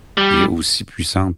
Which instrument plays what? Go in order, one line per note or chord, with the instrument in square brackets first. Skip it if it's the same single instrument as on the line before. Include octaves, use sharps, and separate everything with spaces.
[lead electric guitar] G3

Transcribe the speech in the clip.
est aussi puissante.